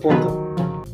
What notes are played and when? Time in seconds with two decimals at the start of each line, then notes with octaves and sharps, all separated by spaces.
0.09 D#3 F3 F#3 B3 F4 G#4 B4
0.57 C#3 F3